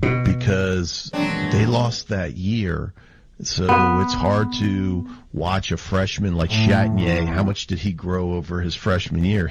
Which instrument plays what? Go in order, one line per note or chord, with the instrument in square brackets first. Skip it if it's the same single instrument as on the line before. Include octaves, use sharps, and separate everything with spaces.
[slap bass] B2
[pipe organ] A#2 G#3 B3 [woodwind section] D#3 E3 [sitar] F#3 C4 D4
[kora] B3
[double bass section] A2
E2